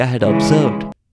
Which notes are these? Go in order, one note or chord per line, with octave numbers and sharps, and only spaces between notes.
C#3 E3 G#3 E4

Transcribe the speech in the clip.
I had observed